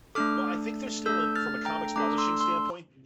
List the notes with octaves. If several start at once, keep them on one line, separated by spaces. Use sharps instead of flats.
A3 D4 A4 D6 F6
A3 D4 A4 E6 G6
F6 A6
G5 A#5
A3 D4 A4 A#5 D6
C6 E6
C6 E6